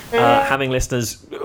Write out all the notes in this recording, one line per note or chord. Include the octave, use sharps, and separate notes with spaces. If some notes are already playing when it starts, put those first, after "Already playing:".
A#3
C#4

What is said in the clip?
uh, having listeners